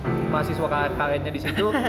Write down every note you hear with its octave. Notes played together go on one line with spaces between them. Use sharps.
E2 C3 F3 A3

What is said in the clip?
mahasiswa KKN-nya di situ.